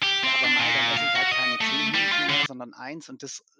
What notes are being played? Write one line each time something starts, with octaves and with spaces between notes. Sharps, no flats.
G4
C4
D4
A#2
F5
F#4
D#5
A3
G3
F4
D3